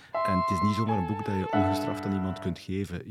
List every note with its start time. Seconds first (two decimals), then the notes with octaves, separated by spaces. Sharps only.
0.14 E5 C6
0.88 A4 G#5
1.53 G2 E5 F#5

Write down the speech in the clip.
En het is niet zomaar een boek dat je ongestraft aan iemand kunt geven.